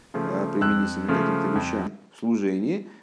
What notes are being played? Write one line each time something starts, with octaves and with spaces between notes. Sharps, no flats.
C#3 F3 A3
F2 E6 F#6
C#3 F3 A3
F2